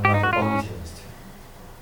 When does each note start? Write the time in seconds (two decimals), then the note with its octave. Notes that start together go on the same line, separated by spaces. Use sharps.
0.05 G4
0.14 D#4
0.23 F#4
0.33 F4
0.42 C#4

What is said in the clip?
на дополнительности.